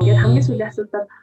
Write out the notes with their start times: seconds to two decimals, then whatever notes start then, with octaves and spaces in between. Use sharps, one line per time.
0.01 A#2
0.24 B2